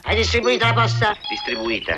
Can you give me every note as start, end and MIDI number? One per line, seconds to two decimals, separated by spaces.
0.08 0.38 40
0.43 0.58 66
0.63 1.03 46
1.24 1.48 80
1.48 1.75 73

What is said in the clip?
Hai distribuito la posta? Distribuita.